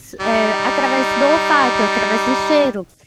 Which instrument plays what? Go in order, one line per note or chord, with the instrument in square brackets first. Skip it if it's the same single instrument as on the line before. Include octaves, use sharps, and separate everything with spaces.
[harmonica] G3 D#4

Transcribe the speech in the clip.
é, através do olfato, através do cheiro.